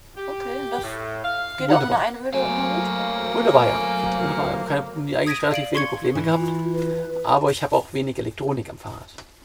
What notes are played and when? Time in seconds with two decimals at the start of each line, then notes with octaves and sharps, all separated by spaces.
0.17 G4
0.83 A2
1.24 F5
1.69 F#5
2.33 F#3 A3 A#3 C5 F5 G#5
5.26 D#6 G#6 A#6 B6 D7 D#7
5.51 D5 F5 D7 F#7
5.75 C6 C#6 G#6 C#7
6.15 E3
6.39 F4
6.74 B4